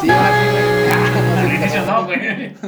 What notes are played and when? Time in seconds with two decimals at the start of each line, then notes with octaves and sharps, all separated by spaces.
0.09 B1 G#4 G#5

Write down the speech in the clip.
Sí, ahora sí, güey. Ah, no, sí, inicio no, güey.